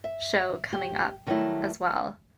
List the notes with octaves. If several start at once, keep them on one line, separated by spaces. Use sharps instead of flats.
E5
G4
D3 D#3 F#3 G3 A3 E4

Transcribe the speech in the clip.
show coming up as well.